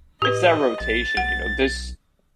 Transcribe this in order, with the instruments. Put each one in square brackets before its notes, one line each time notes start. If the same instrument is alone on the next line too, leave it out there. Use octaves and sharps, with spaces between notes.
[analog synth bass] A2 [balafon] G4 B4 [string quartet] D#5
[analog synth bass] A#1 [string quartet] A6
[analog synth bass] B1 [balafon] F#5